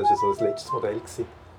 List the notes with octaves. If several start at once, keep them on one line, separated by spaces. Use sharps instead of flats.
G#5
B5
E5
C6
E4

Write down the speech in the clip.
Das war so das letzte Modell gewesen,